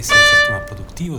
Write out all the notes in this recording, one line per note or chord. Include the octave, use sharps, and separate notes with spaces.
D5